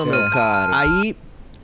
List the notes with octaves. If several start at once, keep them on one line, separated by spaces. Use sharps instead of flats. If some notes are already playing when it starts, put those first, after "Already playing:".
Already playing: C6
F6 D#7
A5
F6
F6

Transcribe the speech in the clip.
agência. meu é. caro. Aí